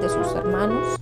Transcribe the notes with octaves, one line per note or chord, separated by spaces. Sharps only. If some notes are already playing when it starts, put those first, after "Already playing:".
Already playing: G2 E3 G#4
E4
F4
F#4
G4
G#2 E3 G#4
F#4